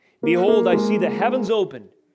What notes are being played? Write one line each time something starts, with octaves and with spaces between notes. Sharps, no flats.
A#3
A#3
G#3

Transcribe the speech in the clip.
Behold, I see the heavens opened,